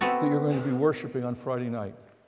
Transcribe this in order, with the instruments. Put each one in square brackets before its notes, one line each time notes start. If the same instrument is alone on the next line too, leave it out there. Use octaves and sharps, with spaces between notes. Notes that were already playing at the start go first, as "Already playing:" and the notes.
[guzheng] B3 C4 F#4 A4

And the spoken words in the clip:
that you're going to be worshiping on Friday night.